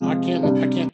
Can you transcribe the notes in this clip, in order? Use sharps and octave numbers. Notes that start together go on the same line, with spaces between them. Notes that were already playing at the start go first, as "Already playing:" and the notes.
Already playing: C3 F3 G#3
C3 G3 D4